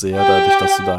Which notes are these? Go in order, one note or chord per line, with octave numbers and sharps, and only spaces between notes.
G4 G5